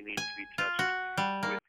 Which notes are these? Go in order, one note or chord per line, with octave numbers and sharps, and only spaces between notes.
G#5
F4
F#4
G3
A#3